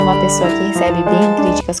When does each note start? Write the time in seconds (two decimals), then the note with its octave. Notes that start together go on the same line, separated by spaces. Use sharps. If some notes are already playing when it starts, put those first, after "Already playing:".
Already playing: D3 B5
0.13 G3
0.44 E4 A#5
0.75 F3
0.91 A5
1.06 G#3
1.38 D4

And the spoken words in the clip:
uma pessoa que recebe bem críticas